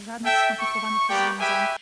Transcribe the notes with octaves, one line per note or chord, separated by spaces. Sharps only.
A4 E5 G5
C#6
A#3 B3 G4 D5 G5
G4 G#4 B4 E5 G5 G#5